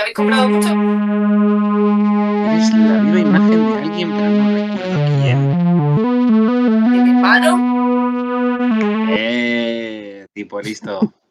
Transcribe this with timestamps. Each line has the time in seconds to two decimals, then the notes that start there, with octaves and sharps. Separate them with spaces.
0.18 G#3
0.29 A3
0.39 G#3
2.47 A3
2.73 A3
2.99 G#3
3.24 G#3
3.31 F#3
3.38 G#3
3.49 A3
3.75 G#3
4.77 F#3
4.96 D3
5.15 C#3
5.28 B2
5.34 C#3
5.53 F3
5.79 D3
5.97 A3
6.04 B3
6.29 A3
6.48 B3
6.68 A3
6.86 B3
8.59 B3
8.71 A3
8.82 G#3
8.95 A3